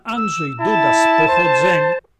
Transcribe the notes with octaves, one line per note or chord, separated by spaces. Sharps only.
E6
E4 A5
C5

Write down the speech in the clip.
Andrzej Duda z pochodzenia,